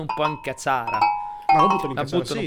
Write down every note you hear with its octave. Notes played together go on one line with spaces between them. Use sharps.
A5 B5
A#5 C6
A#5
B5
G#5 A#5
G5 A5
B5 C#6
A#5 C6